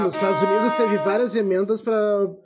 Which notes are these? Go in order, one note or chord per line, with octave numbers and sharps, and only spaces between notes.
D#4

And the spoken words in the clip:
nos Estados Unidos teve várias emendas para